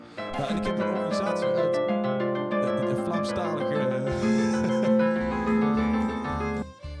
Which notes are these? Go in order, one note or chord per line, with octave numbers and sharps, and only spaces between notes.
G#2 E5
C4 F5
G#3 E5
F3 C5
G#2 B4
C4 E5
G#3 D5
F3 B4
C3 C5
F4 E5
D4 E5
G#3 F5
C3 E5
F4 D5
D4 C5
G#3 D5
A2 E5
F4
C4
G#3 D5
A2 B4
F4
C4 C5
G#3 A4
C3
C3 F4
A3 G#4
E3 A4
C3 B4
C3 C5
A3 C5
E3 B4
E2
C4 G#4
A3 G#4
D3 A4
E2 A4
C4 A4
A3 A4
D3 A4
G#4